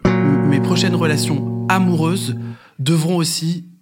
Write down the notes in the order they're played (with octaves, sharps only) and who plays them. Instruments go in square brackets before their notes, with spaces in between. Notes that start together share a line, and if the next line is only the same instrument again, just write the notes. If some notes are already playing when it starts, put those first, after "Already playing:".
[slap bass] A#2 F#3